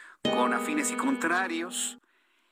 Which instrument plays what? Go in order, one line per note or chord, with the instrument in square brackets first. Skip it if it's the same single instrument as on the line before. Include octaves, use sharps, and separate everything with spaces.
[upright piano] G#3 A#3 G4 [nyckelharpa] B3 [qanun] D#5